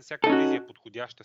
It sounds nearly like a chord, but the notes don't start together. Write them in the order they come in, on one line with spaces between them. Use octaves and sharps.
A4 D#4 C#4 F#4